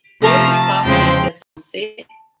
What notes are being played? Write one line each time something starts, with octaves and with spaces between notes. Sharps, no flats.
C3 F3 A3 A#5
A5
E2 C#3 F3 G#3 C4 G5